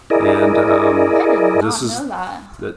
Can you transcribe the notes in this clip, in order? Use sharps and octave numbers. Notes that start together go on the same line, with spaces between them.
E4 G#4 A#4 D5 D#5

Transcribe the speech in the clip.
And um, I did not This is- know that.